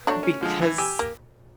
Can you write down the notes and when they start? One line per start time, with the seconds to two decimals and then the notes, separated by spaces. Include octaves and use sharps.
0.07 F#3 A3 D4 C#5
0.23 C#4
0.41 D3 F3 G#3
0.62 E3
0.78 G4 G#5 E6
0.99 A#3